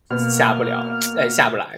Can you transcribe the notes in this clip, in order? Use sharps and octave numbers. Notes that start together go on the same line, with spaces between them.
B2 A#3 B3 F6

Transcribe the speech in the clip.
下不了了，哎，下不来。